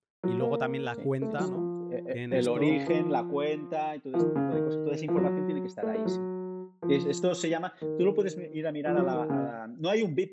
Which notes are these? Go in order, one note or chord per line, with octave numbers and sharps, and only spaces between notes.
F#3
A#3
A3
F#3
F3
F#3
D#3
D#3
C#3
F3
F3
D#3
C#3
D#3
F3
F#3
A3
A3
F#3
F3
D#3
F3
F#3
D#3
C#3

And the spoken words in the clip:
Y luego también la cuenta, ¿no? E, e, el, origen, la cuenta y todo este tipo de cosas. Toda esa información tiene que estar ahí, sí. esto se llama, tú lo puedes ir a mirar a la, No hay un bit